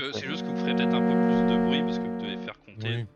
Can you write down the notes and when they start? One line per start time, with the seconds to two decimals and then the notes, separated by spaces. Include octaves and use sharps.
0.22 F#3 A#3